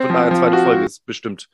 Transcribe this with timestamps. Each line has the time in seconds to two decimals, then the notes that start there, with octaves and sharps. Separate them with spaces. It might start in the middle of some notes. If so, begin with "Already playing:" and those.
Already playing: C4
0.10 F3
0.31 F3
0.53 F#4